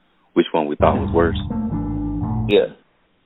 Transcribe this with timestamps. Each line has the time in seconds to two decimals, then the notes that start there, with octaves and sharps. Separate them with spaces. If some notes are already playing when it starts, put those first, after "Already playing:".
0.80 E1 D2 G2
1.50 A3 A#3
1.70 G#1 E3 D4
2.21 G#1 F#2 A#2 A3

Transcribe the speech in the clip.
which one we thought was worse? Yeah.